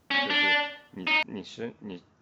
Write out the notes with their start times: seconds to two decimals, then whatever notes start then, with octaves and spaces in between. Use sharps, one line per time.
0.11 C#4
0.30 D4
1.07 D#4